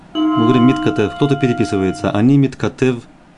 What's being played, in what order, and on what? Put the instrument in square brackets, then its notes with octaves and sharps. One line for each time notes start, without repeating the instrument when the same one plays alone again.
[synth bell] D#4 F#7 [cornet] F5 [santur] C6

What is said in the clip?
мы говорим миткатев, кто-то переписывается, они миткатев